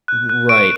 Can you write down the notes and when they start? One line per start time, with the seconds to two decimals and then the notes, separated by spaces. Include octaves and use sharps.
0.08 F#6
0.29 F#6
0.49 C#6 D7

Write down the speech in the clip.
Right.